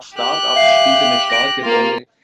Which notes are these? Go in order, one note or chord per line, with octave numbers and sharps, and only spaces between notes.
G4 F#6
E5 F5 C7
A#6 D7
A#3 F4